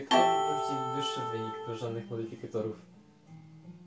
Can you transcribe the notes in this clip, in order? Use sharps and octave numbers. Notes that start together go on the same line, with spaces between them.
F#4 G4 A4 E5 A5 G7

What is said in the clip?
kto wyrzuci wyższy wynik bez żadnych modyfikatorów.